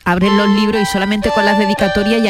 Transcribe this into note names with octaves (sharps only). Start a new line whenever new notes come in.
A4 C6
G5 B5
D5 A5
D5 G5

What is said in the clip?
abres los libros y solamente con las dedicatorias ya